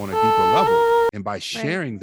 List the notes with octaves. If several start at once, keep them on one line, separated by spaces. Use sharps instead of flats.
A4
A#4